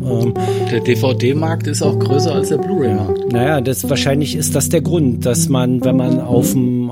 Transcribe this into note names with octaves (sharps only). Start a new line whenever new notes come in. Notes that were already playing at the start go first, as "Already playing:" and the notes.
Already playing: E2 C3 F#3
G4
A2 F#3 F#4
G4
F#4
A4
A2 F#3
A2 F#3
A2 F#3 G4
F#4
G2 F#3 G4
F#4
G2 F#3 F#4
G4
F#2 F#3 F#4
F#2 F#3 B3
F#2 D#3 F#3
F#2 D#3 F#3
G2 E3
G2 E3 C4
D#4
G2 F#3 C4